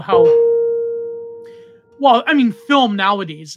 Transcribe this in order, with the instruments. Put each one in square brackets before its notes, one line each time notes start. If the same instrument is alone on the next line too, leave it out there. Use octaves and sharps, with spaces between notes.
[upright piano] A#4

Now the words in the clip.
how well, I mean, film nowadays